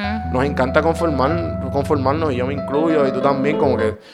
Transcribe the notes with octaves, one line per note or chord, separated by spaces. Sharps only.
E2 F#5
E2
F#3
E2 E5
E2
E5
E2
F#5
G#2 E5
F#3
G#2
G#2
C4
F#3
G#3 E5
C#5
C4
E5
G#3
D#5
C4 C5
G#3
A4
F#2
C5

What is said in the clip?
nos encanta conformar, conformarnos y yo me incluyo y tú también, como que